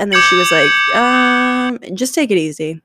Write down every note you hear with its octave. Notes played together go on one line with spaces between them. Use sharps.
D6 G6 G#6 C#7 F#7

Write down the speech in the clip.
And then she was like, um, just take it easy.